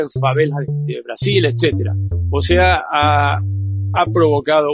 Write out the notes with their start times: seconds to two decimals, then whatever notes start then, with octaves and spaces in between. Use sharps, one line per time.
0.16 C3
0.41 D3
0.68 D3
1.22 C3
1.32 A#2
1.72 G2
2.11 F2
2.50 E2
3.02 G2
4.06 A2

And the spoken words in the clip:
en favelas de, Brasil, etcétera. O sea, ha, ha provocado